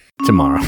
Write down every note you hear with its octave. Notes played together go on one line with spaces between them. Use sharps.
C#4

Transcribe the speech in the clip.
Tomorrow.